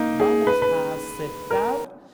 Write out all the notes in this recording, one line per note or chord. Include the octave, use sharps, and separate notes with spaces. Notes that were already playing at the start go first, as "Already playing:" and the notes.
Already playing: A#3 D#4
G#4
B4
B4
A#4